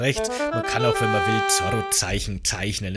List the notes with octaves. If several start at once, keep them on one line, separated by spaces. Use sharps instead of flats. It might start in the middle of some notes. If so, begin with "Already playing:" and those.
A3
B3
D4
E4
G4
A4
G4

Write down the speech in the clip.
rechts. Man kann auch, wenn man will, Zorro-Zeichen zeichnen.